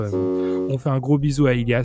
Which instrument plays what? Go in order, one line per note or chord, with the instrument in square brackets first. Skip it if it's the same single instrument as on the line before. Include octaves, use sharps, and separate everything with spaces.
[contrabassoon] F#2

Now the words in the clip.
Euh, on fait un gros bisou à Ilias.